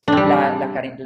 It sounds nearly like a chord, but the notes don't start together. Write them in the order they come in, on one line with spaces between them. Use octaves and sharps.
D4 C4 G3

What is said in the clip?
La, la,